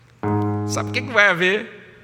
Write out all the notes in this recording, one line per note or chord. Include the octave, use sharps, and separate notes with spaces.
G#2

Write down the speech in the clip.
sabe o que, que vai haver?